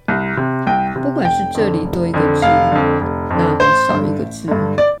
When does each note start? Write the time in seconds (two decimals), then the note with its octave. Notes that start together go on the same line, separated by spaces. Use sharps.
0.08 C2
0.37 C3
0.67 C2 G5
0.96 C3
1.25 F1 G5
1.55 F2 D3
1.85 F1
2.14 F2 D3
2.42 F1 F5
2.72 F2 D3
3.01 F1
3.30 F2 D3
3.60 A1 C5
3.90 G2 D3
4.19 A1
4.48 G2 D3
4.78 D5